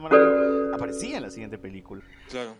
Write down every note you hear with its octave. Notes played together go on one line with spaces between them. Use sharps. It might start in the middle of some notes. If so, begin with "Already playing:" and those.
C#4 F#4 G4 A4 B4 D5